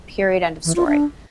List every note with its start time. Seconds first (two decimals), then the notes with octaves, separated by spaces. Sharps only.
0.65 E3
0.76 F4
0.87 D4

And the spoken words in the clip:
Period. End of story.